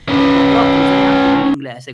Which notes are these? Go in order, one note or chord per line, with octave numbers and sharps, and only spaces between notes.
C#4 B4